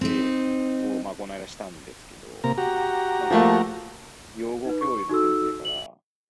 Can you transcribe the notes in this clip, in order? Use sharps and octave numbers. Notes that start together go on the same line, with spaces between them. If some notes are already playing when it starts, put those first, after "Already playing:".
C4 D#4
C3 A#3 A#5
F#4 G4 A#5
F3 A3 A#3
D#4 B4
C#6
D#4 F#4 A4 E6
F#7